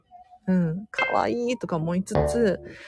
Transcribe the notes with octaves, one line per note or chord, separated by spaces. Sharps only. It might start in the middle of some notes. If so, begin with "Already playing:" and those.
C5
D2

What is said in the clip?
うん。かわいいとか思いつつ、